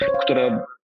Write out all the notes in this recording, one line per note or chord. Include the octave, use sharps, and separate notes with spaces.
C#5
C5
F5